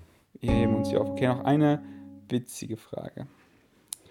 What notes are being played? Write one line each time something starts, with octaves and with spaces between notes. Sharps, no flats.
G2 G#3 C#4